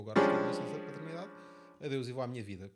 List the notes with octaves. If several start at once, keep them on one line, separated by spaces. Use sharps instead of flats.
F3 G3 G#3 C#4 D4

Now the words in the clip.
agora estou de licença de paternidade, adeus e vou à minha vida.